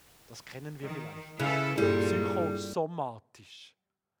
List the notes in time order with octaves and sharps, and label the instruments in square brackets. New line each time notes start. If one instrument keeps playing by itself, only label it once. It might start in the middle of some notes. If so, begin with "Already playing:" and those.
[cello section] D#3
[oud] C#3 [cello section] E4 A4 B4 [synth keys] F#6
[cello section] G2 A#2 [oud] G3 [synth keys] E4 G#4 A4